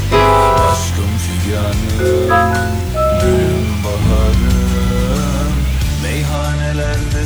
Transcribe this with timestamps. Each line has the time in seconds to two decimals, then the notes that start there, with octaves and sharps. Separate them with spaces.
0.12 C4 G4 G#4 B4 E5
1.99 F#4 C5
2.29 F5 B5 D#6 E6 G#6
2.51 F2 F#6
2.94 D#5 E6
3.18 C3 G3 F#4
3.34 E2 E3
4.02 B1 F#3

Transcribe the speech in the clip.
Aşkım figanım, gülüm baharım. Meyhanelerde